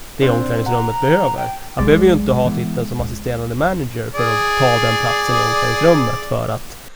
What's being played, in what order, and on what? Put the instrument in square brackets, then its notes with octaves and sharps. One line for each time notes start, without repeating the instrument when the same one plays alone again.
[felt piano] C4 D4
[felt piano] F#5 [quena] A#5
[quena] G5
[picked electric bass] G#1 C#2 F#3 [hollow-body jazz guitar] G#3 D5
[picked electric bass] E3 B3
C#2
[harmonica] G#4 D5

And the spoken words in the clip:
det omklädningsrummet behöver. Han behöver ju inte ha titeln som assisterande manager för att ta den platsen i omklädningsrummet för att